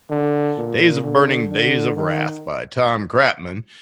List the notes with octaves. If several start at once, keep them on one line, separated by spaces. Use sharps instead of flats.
D3
A#2
D3
D3
D#3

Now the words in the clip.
Days of Burning, Days of Wrath by Tom Kratman,